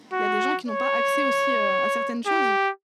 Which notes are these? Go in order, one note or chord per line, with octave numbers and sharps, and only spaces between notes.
F#4
C#5
G4